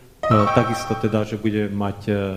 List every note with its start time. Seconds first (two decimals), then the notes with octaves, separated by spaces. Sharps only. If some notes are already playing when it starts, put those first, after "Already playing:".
0.23 D#5
0.31 E6
0.39 C#6
0.47 G5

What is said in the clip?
e, takisto teda, že bude mať e,